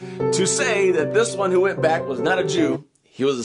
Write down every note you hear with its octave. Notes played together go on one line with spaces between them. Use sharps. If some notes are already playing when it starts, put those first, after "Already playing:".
Already playing: C3 F#3
C3 A4
F#3
C3 D5
F#3 C5
C3 C5
C5
F#3 A4
G4
B2 E4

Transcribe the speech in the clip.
to say that this one who went back was not a Jew, he was a